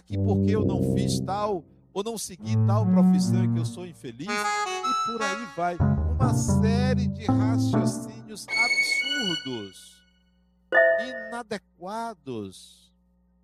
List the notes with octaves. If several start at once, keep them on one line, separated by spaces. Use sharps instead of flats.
G2
C2 F#2
A2
F#3
A#2
G#3
G#4
F#4
E6
C#4
F#2 C#3 G#3
D#2
A2 C3 A#3 D4
F2 C#3 G3
A2 C4
B2 A3 A#3 D4
C#7
F#6
C5 D#5 E5